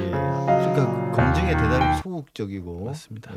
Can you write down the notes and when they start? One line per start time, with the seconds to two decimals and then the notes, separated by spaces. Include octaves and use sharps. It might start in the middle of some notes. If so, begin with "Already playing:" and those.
Already playing: F3 A3
0.13 C#3
0.48 F#3 D#5 F5
0.84 A#2
1.18 D#2
1.54 D#3
1.81 G5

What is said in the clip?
예. 그러니까 검증에 대단히 소극적이고 맞습니다.